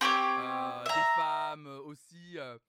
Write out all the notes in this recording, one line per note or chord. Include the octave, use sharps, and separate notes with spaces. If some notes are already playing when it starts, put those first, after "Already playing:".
C4 G4 C#5 D6
E5 A#5